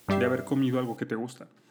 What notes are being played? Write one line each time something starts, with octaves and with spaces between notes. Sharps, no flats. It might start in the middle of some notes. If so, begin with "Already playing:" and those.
G2 G3 G4 E5 C7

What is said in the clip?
de haber comido algo que te gusta.